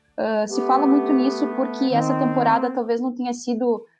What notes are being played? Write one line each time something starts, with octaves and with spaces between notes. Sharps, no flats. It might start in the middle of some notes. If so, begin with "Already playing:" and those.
A3 B3 G4
D#3 C4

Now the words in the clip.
Uh, se fala muito nisso porque essa temporada talvez não tenha sido